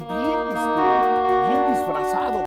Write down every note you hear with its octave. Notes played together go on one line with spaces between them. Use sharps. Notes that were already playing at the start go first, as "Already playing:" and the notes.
Already playing: A#3
D#4
D#4
A#3
F#4
A#3
F#4
D4
D4
F#4
D4